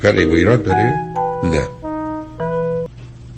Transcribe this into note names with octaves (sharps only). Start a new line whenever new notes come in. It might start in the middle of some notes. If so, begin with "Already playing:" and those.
D#4 G4 A#4
E3 F#4 F#5 G#5
B4 G5 A5
D#4
E3 B4